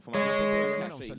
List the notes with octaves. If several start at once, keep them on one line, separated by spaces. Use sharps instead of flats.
G#3 C#5